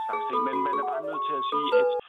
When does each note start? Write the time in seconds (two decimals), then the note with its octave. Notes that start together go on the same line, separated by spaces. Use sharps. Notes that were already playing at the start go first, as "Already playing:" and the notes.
Already playing: A5
0.13 G#4
0.33 A4 B5
0.52 F#4 B5
0.73 G#4 C#6
0.83 F#5
0.93 E5
1.03 D5
1.13 C#6
1.52 A4 B5
1.62 B5
1.72 B4 A5
1.82 G#5